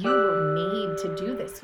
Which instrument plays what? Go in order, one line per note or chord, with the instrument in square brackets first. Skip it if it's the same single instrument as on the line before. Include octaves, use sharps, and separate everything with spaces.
[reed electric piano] G4 D5 E6 F#6